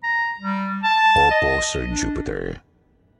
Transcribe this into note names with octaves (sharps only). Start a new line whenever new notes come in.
A#5
G3
A5
D#5
D4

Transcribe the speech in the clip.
Opo, Sir Jupiter.